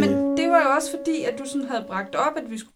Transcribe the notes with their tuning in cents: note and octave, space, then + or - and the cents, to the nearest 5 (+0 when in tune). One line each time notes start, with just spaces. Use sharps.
C#4 +10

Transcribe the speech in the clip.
Men det var jo også fordi, at du sådan havde bragt op, at vi skulle